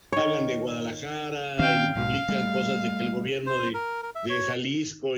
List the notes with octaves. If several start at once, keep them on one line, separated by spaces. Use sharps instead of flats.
D#3 C#5
D#3 C4 C#4 F5 G5
B1 G#2 B2 F5
G3 A3
C5
A#4
A#4
E5
C#5